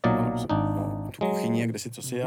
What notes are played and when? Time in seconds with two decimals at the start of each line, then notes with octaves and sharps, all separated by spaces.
0.04 B1 A#2 F#3 A#3 D5 D#5
0.49 G#1 D4 D#4
1.21 F#3 G#3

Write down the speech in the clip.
nebo o tu kuchyni, kde si co si, mm-hmm.